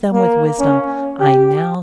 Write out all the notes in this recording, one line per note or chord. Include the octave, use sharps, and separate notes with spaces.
A#3
C#4
G4